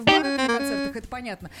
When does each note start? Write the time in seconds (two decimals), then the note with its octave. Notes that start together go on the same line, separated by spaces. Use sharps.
0.08 D#4 G4
0.23 C#4
0.38 C4
0.48 A#3
0.59 C#4